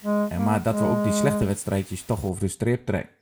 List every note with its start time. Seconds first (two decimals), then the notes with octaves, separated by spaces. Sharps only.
0.02 G#3
0.34 A#3
0.65 G#3